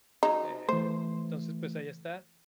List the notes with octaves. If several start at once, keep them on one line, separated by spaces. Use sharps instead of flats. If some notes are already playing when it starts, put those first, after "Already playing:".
F#3 G#3 D#4
E3 A3 C5